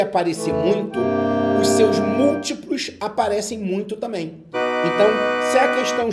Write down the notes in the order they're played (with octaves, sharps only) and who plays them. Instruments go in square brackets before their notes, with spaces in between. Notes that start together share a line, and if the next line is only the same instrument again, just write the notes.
[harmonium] E3 A3
G2 C3 A#3 G5
[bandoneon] B2 D#4 F#4 B4 D6 F#6